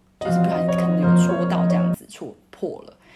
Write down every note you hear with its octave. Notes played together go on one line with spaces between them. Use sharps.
D#5
F3 C4 F#4 F5
D#5
C#5
D#5
F3 A#3 F4 C5
C#5
D#5
C#5